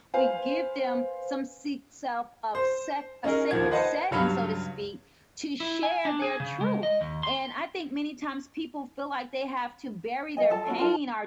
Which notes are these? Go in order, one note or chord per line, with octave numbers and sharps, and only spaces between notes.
B4 C5 F5 G#5
C5
C#4 D#4 G#4 A#4
D#2 D#3 F3 F#5 G#6
B4 C5 D#5 F#5 A5
C#2 G2 F#3 F5 B5 F6
E4
G#5
D4
G#4
C#3
G#3
D#5
D#2
C6
D#5 G#5
A4 A5
C#4 F#4
F4 A#4 A5